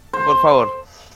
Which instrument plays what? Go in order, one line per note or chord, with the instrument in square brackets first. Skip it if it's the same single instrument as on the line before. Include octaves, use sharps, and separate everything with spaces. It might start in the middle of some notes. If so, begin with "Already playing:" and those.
[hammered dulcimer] C5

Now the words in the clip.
Por favor.